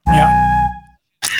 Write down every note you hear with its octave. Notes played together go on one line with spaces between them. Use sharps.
B1 D#3 F#3 G#5